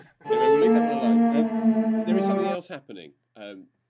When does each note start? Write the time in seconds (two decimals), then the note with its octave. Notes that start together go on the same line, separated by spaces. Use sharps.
0.27 A4
0.65 A#3
1.02 A#3
1.37 A3
2.10 G3